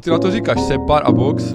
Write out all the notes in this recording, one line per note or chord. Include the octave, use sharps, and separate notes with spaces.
A2 C#4 F4 B4
D#1 C4 G#4 D5 F#5 A#5
F#2 A#2 E3 C4 D#4 F4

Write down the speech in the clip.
ty na to říkáš? Separ a box?